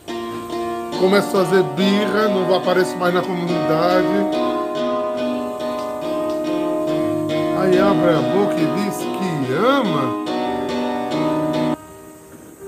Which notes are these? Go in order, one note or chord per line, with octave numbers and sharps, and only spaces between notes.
A#3 F4 A#4
A#3 F4 A#4
F#3 A#3 D4
F#3 A#3 D4
B2 G#3 D4
B2 G#3 D4
F#3 D4 F#4 B4
F#3 D4 F#4 B4
F#3 A#3 D#4 F#4
F#3 A#3 D#4 F#4
G#3 B3 F4
G#3 B3 F4
G#3 B3 D4
G#3 B3 D4
F3 G#3 D#4
F3 G#3 D#4
D#3 A#3 F4
D#3 A#3 F4
B2 A#3 D#4
B2 A#3 D#4
F#3 B3 F4 G#4
F#3 B3 F4 G#4
G#3 B3 D#4
G#3 B3 D#4
B2 F#3 D4 F#4
B2 F#3 D4 F#4
D#3 F#3 B3 D4
D#3 F#3 B3 D4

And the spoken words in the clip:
Começo a fazer birra, não apareço mais na comunidade. Aí abre a boca e diz que ama.